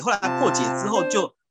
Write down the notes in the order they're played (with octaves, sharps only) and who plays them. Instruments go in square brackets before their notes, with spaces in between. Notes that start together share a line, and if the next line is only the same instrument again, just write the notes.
[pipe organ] C3 [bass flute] C4 [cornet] F4 [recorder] A5
[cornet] D4 [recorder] C5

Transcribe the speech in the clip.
后来他破解之后，就